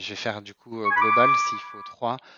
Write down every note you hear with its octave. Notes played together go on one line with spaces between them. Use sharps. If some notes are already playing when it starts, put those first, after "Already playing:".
C#6
G#5
B5
D6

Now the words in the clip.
je vais faire du coup global s'il faut trois.